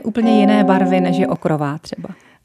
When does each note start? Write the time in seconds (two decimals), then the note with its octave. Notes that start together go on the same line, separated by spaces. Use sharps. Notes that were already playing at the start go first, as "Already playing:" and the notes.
0.22 G3 C4 G4 C#5 F#5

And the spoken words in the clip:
úplně jiné barvy, než je okrová třeba.